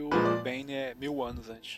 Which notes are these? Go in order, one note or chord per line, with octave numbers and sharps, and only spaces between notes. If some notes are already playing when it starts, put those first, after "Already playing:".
A#2 F3 G#3 B4
D5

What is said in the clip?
o Bane é mil anos antes.